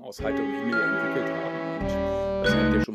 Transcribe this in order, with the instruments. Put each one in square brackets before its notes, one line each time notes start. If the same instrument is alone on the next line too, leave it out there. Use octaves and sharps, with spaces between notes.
[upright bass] D#3 [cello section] C#4 G4 [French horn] G#4
[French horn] E3 [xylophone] F6
[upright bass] D#1 [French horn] G3
[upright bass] C#2 [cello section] G#3 A3 D#4 [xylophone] B4 F#6